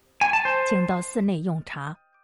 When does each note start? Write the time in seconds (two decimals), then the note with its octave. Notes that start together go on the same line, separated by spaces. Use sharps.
0.21 G#5
0.33 A5
0.45 C5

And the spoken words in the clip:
请到寺内用茶。